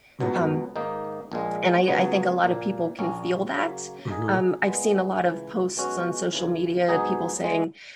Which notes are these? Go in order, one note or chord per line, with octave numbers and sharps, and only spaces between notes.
C#2 B2 F#3 B3
G#2 D#3 A#3 D#4
A#1 A#2 G#3
C#2 C#3 F#3 B3
A#1 A#2 A#3
A#1 A#2 A#3 C#4
C#3 F#3 A#3
D#3 A#3 D#4 G#4
A#2 G#3 B3
C#2 C#3 E3
B1 B2 G#3 C#4 F#4
D#2 C#3 E3
G#2 F#3 B3 D#4 G#4
E3 G#3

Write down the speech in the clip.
okay. um and I, I, think a lot of people can feel that. Mm-hmm. Um, I've seen a lot of posts on social media, people saying,